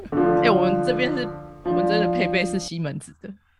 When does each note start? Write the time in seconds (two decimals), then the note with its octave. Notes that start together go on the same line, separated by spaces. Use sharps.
0.12 D3 F3
1.65 F3 D4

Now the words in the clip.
哎、我们这边是我们真的配备是西门子的，